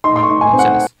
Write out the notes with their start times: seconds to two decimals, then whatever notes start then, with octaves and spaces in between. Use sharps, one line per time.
0.04 D#4 C6
0.16 C6
0.23 C#6
0.29 D#4
0.41 G#5
0.53 C4
0.59 F#5